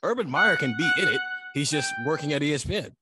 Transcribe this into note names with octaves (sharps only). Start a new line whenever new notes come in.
F#5
F#5
G5